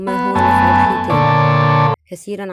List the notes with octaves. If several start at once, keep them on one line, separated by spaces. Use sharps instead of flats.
B3
F#2 A3 B3 G#5 A5
A#2 D3 A4 C#5 D5